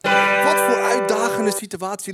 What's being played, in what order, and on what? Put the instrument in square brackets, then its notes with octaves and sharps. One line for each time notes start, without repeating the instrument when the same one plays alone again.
[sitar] G3 B4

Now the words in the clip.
Wat voor uitdagende situatie